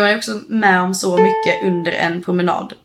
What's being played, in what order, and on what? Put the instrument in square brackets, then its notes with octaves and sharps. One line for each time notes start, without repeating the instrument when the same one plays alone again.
[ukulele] A4